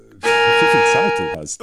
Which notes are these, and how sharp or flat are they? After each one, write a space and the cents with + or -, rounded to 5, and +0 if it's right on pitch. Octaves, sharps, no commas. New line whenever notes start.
A#4 +0 G#5 +0